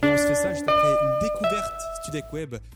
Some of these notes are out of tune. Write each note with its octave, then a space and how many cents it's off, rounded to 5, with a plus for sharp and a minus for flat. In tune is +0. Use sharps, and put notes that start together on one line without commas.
D4 -15
D5 +45
E5 -5